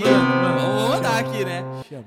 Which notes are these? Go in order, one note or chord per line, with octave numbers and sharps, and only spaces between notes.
C3 B3 B4